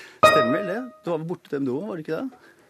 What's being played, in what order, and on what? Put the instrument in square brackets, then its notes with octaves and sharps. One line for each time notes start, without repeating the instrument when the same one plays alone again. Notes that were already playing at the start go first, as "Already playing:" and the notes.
[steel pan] D#5 D#6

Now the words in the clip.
Stemmer vel det? Du var vel borti dem da, var det ikke det?